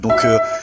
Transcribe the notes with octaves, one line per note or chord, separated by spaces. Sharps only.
E5